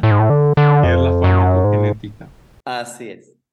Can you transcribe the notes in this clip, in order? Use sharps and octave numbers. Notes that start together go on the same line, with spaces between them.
A2
G#2
A2
D3
D3
F2
F#2
G#2